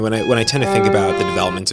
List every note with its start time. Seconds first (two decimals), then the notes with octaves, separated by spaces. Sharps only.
0.14 G#5
0.62 G3
1.08 F4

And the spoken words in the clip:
know, when I when I tend to think about the development